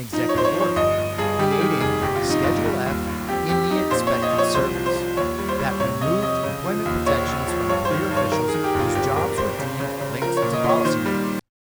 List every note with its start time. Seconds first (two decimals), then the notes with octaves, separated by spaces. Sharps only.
0.12 F3 D#4
0.29 C#5
0.34 G#1 C5
0.45 C#5
0.55 F3
0.60 C#5
0.76 G1 D#5
0.98 G1
1.18 G2 G#4
1.39 G3 G4
1.51 G#4
1.60 D#3 G4
1.80 F1 G#4
2.02 G1 G4
2.16 F4
2.23 F2
2.30 D#4
2.44 G1 F4
2.65 G3
2.86 D#2
3.07 D#2
3.28 F2 G4
3.49 F2 G4
3.70 F2 D#4
3.91 A#2 C5
4.07 C#5
4.13 A#1
4.22 D#5
4.33 F3
4.38 C#5
4.54 C2 C5
4.75 F3
4.86 C5
4.96 F3
5.17 D#2 C#5
5.39 G3
5.49 C5
5.59 G3
5.80 C3 C#5
6.01 F2 D#5
6.23 F2 D#5
6.43 C#3
6.64 F3
6.85 D#2
7.06 A#1 C#5
7.28 A#1
7.48 F3
7.69 G2 C#5
7.85 C5
7.91 D#3
8.11 G2
8.17 C#5
8.32 D#3 A#4
8.48 G#4
8.54 D#3
8.64 G4
8.74 G1 F4
8.95 G#1 G4
9.16 G#1 A#4
9.38 G#1 C5
9.59 C#3
9.80 C#3
10.01 C#3
10.22 F3 A#4
10.37 C#5
10.42 A#2
10.53 D#5
10.64 A#2 C#5
10.84 D#3 C5
11.06 G3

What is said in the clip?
executive order creating Schedule F in the excepted service that removed employment protections from career officials whose jobs were deemed linked to policymaking.